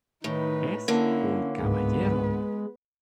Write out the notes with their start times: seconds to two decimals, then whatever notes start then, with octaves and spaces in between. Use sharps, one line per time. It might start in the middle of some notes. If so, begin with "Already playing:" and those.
0.24 A2 D#3 D#4 B4
0.88 D3 A#3 C#4 E4
1.60 C#2 G#2 G#3 B3 B4